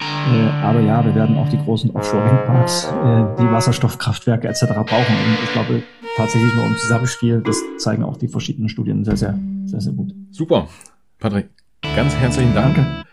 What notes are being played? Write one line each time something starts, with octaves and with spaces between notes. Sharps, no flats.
D3 A#5
G#2
F3
D#2
F#3
D#5
D3 A#3 B4
A#4
F6
C#4 D#4 E4 F#4 A4 A#4
G3
D2 D3 E4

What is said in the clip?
Äh, aber ja, wir werden auch die großen Offshore-Windparks, äh, die Wasserstoffkraftwerke etc. brauchen. Und ich glaube tatsächlich nur im Zusammenspiel, das zeigen auch die verschiedenen Studien sehr, sehr, sehr, sehr gut. Super. Patrick, ganz herzlichen Dank. Danke.